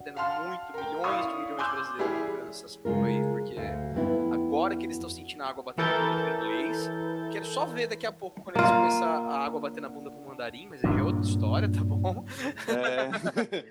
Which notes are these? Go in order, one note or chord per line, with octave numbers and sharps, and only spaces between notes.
F5 F#5 A5 C6 F6
A#4 G5
E4 D5 F5 C#6 D#6
G#5 C6 D6 E6 F#6 G6
G3 E4 G4 G#4
C#3 G#3 F4 A#4
D2 F5
F2 B3 E4
E3 E4 A4 A#4 G6 A6
A#3 F4
G2 A#2 F#3 D4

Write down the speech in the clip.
tendo muito, milhões de milhões de brasileiros procurando essas porra aí, porque agora que eles estão sentindo a água bater na bunda pro inglês, Quero só ver daqui a pouco quando eles começar a água bater na bunda pro mandarim, mas aí já é outra história, tá bom? É.